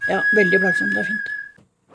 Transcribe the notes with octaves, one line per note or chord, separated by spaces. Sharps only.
G#6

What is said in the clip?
Ja, veldig plagsom. Det er fint.